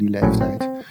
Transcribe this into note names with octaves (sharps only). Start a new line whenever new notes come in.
A#1 A2 F#3 C#4
C4
C4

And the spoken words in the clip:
die leeftijd,